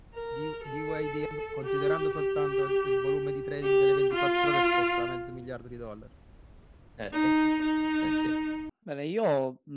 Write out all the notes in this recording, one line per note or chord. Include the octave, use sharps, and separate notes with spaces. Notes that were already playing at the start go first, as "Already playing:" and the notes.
A#4
A4
G4
G4
G4
F4
D#4
D#4